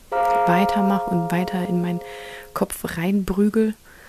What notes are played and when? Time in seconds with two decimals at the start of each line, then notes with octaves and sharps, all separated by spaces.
0.12 G#4 C5 F5 A#5 D6 F6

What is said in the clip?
weitermache und weiter in meinen Kopf reinbrügel,